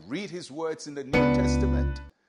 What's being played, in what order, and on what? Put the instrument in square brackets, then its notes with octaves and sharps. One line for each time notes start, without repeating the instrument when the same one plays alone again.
[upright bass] C#2 [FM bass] B3 [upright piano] D4 B4 C#7